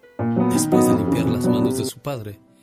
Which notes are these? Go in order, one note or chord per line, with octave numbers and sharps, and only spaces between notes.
A#2
F#3 B3
D#3
F#3 B3 D#4 F#4
F2
C#3 E3
B2
F#3 B3 D4
C3